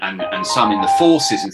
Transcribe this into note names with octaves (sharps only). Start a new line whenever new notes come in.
D#5
C6
A#5
G#5
G5